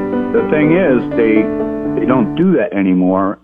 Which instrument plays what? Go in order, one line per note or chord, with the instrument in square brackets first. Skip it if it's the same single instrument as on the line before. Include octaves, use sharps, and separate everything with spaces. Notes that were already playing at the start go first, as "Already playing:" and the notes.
Already playing: [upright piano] G3 B3 D4
B3
G3
B3
D3
D4
A3
A3
D3
D3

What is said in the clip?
The thing is, they they don't do that anymore.